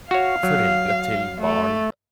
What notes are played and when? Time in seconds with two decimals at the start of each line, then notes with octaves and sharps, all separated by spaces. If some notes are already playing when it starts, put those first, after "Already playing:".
0.11 F#4 C#5 F5
0.43 F#3
1.42 A3